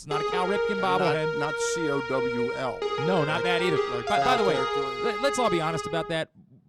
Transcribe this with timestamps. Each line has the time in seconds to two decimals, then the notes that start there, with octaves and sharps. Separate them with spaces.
0.11 G#4
0.32 A#4
2.82 G#4
2.98 A#4
3.13 C5
3.29 A#4
3.45 A#4
3.59 G4
3.76 G#4
4.07 F5
4.22 G#4
4.38 A#4
4.54 G#4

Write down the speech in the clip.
is not a Cal Ripken bobblehead. Not, not C O W L. No, not Like- that either. Like by, by the way, territory. let- let's all be honest about that.